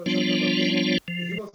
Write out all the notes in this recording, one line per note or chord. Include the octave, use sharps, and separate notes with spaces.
F3 G3 B3 D4 F4 C#5
F3